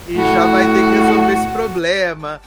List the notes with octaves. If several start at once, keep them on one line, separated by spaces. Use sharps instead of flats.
A2 F#4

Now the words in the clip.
E já vai ter que resolver esse problema.